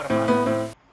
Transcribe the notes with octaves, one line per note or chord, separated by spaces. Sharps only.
A2 C4
A2 B3
A2 C4